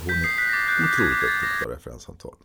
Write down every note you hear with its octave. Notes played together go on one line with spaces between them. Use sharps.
G6 B6
D#6 C7
F#6 B6
A#6
D6 A6
F#6 G6
D6 G6
F#6 G#6
D6
G#6
F#6 A6
D6 A#6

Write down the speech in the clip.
Hon är otroligt duktig på att ta referenssamtal.